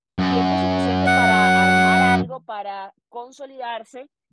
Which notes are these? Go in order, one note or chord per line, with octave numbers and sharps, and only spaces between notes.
F#2
F#5